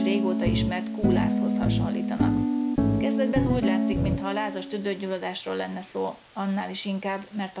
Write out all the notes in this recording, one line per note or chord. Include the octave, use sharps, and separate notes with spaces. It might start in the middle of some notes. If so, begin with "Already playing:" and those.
Already playing: A3 C#4
B1 A2
A1 A2 G#3 B3
A1 A2
A1 G#2 B3 D4
A1 G#2 A3 C#4
F#1 E2 B2 C#4
B3
A3 C#4
F#1 E2 B2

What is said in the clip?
régóta ismert kúlázhoz hasonlítanak. Kezdetben úgy látszik, mintha a lázas tüdőgyulladásról lenne szó, annál is inkább, mert a